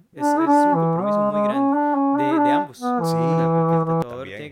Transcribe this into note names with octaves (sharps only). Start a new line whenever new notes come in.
D4
E4
D4
E3
G#3
G#3
C#4
D4
C#4
D4
E4
D4
B3
E3
E3